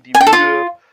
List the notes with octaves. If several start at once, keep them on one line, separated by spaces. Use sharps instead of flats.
G#5
G5
A4
F4